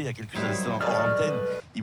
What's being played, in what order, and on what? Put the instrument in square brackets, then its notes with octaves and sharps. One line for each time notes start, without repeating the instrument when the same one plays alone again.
[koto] D#3 C4 E4 [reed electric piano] F#3 G3
[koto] B2 G#3 A3 [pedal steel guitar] D5 F6
[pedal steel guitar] B4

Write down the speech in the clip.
il y a quelques instants, hors antenne, il